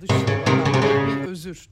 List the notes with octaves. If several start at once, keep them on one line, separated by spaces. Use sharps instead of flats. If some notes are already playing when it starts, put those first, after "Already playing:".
C3 D#3
C#3
C3 D#3
C#3
C3
C#3